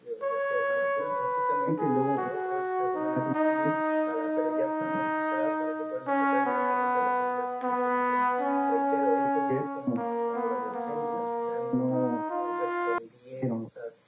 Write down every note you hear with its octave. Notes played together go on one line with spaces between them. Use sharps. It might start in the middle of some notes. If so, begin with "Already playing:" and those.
C#5
B4
G#4
F#4
D#4
D#4
D#4
D#4
C#4
B3
B3
C#4
A#3
B3
A#3
D#4
F4